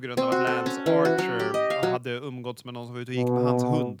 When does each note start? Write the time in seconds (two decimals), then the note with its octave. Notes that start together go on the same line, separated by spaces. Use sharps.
0.17 C4
0.32 F#4
0.47 A4
0.66 C#4
0.86 E3
1.05 F#4
1.19 F#3
1.40 G4
1.54 D#5
1.70 F5
1.83 F#3
3.14 B2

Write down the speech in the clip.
grund av att Lance Archer hade umgåtts med någon som var ute och gick med hans hund